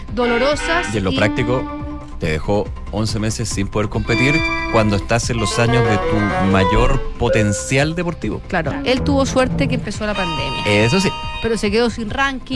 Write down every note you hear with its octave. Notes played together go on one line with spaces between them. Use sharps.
D4 D#4 G#4 F#5
C4 D4 D#4 B4
D4
E4 D6
F4
A3
A#3
F#3
E3
F3
F#3
D#3
B4
C#4
A3
C5
C#4
E2 B3
A#1 A2 F3
A#2 D3 E3
D#5 A#5